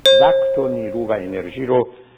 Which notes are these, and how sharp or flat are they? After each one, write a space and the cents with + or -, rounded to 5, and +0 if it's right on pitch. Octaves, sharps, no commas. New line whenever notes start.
C5 +40